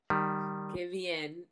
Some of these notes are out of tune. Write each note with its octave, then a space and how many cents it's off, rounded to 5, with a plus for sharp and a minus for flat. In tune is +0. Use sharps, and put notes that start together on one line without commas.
D#3 -20 G3 +0